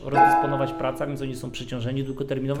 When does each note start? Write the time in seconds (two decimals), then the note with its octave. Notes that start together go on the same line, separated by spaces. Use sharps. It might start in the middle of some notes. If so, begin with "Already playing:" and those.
0.14 E4 B4 F5 G#5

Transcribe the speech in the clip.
rozdysponować pracę, a więc oni są przeciążeni długoterminowo.